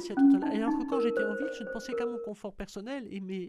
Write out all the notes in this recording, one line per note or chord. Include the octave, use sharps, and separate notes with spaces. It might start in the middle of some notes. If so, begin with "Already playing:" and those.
Already playing: F4
C#4
D#4
D#4
A#4
C5
C5
C5
A#4